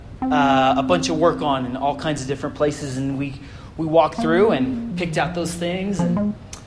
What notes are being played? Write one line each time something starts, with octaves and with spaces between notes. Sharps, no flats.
C4
D#3
F3
A#3
C4
A#3
F3
D#3
F3
F3
G#3